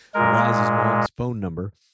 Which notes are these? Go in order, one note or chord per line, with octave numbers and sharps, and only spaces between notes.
A#2 G#3 A#4